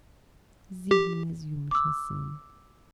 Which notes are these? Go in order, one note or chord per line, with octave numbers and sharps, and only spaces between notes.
G4
D6 E6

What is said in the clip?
Zihniniz yumuşasın.